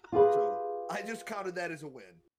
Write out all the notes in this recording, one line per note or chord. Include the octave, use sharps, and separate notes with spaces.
F4 G4 G#4 B4